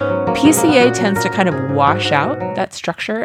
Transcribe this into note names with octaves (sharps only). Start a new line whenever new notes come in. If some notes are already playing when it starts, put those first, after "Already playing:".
Already playing: G#2 B3 C#4
F#3
F#3 A#3
B2 G#3
A#3
B2
B3
A#2 F#4
F#3
A#2 A#4
A#2
G#2 G#4
G#2
G#2 F#4
G#2 F#4
B2
F#3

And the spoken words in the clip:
PCA tends to kind of wash out that structure.